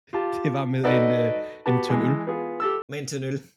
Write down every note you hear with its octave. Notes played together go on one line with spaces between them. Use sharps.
F4 G4 A5
D#4 F#4 A4 B4 D5 D#5
B3 F#4 G4 A5
E3 G#3
B3 F4 G#4
G4 A4 E6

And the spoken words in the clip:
Det var med en, øh, en tynd øl. Men til øl.